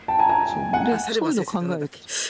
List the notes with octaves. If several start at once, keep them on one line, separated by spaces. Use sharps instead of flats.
G5 A5
G#5 A#5
G#5 A#5
F#5 G#5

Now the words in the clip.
そう。で、あそういうの考えると、